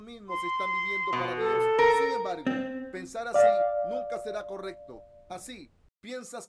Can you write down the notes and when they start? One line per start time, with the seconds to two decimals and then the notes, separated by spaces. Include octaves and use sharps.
0.29 C6
1.13 B2
1.37 A4
1.79 A#4
2.47 C4
3.34 D5 F5